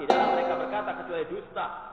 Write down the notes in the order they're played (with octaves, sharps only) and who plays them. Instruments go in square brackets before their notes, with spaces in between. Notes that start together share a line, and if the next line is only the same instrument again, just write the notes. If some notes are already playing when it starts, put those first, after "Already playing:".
[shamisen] C4